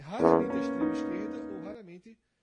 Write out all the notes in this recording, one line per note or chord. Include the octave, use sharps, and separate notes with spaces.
E2 A#3 C#4
B3
A#3 C#4
B3 D#4